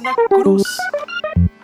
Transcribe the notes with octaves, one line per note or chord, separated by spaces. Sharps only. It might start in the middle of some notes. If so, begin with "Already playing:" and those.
C6
A#4
G4
G3
F#6
F#5
D5
F6
D#5
F2